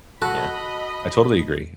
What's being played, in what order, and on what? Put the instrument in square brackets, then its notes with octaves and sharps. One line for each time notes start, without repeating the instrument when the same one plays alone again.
[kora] F#4 [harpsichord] A4 [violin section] D#5 B5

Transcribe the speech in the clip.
yeah. I totally agree.